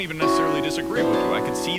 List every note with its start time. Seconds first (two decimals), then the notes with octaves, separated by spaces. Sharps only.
0.22 C#4 E4 F#4
0.96 B3 D4 E4 C5
1.13 F#3 G#5 A5